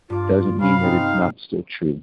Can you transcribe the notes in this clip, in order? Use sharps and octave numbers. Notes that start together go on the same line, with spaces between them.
G2 F4 D6
F4
C3 C#4 F5 B5
C4 D#4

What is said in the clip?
doesn't mean that it's not still true.